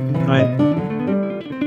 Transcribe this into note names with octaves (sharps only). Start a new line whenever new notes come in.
E3
D#5
D4
D3
G3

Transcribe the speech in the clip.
Ouais.